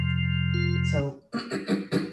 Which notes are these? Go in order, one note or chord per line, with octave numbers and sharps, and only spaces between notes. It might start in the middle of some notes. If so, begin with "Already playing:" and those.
Already playing: F2 C3 F3
F4